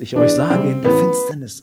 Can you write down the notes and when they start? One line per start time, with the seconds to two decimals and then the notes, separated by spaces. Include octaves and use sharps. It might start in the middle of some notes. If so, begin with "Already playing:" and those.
0.15 E2 D4
0.50 C3 G3 C4
0.85 A1 B3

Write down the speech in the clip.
ich euch sage in der Finsternis,